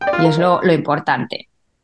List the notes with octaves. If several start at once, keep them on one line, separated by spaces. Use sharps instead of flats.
G5
D5
F4
F5
A#4